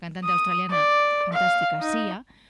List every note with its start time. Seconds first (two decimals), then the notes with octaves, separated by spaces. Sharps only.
0.25 D#6
0.71 D5
1.33 F5
1.81 D#4